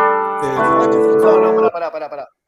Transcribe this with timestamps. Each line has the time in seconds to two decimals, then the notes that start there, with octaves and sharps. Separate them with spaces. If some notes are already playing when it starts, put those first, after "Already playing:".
Already playing: G3 D4 A4
0.56 D3 A3 E4 B4
1.22 D3 F#3 A3